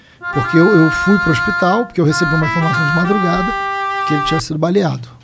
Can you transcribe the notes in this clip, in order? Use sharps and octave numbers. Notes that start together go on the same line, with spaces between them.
F4
G4
F4
F4
E4
G4
F4
G4